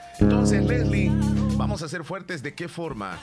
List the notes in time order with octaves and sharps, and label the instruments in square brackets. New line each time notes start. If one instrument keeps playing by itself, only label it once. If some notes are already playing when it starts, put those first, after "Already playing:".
[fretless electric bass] C#2 G#2